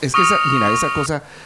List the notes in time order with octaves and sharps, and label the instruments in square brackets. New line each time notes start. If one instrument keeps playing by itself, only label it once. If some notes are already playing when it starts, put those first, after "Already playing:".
[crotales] C#6 D#6 F6 A#6 C#7 F7